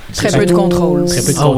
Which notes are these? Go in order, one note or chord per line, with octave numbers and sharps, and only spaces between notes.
F3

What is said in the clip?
Très peu de contrôle. Très peu de Ah contrôle.